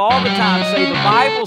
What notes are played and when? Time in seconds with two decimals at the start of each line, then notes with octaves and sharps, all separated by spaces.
0.10 F#2
0.26 G3
0.41 F#3
0.62 D#5
0.76 C#4
0.94 C#2
1.12 A4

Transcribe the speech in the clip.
all the time say the Bible